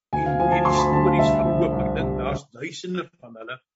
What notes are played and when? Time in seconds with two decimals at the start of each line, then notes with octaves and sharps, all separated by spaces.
0.13 D2 G#5
0.26 F5
0.40 F3 G#5
0.52 A5
0.65 D2 C6
0.79 B5
0.92 D3 A5
1.06 F5
1.19 C2 E5
1.45 F3
1.73 C2
1.99 C3